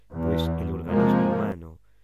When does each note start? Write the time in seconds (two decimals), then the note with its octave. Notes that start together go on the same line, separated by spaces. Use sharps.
0.11 E2
0.89 C3 F3 G#3 A#3